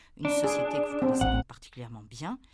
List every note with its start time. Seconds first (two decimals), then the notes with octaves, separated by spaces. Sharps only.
0.25 D4
0.44 G#4
1.02 C4
1.21 A1 F#5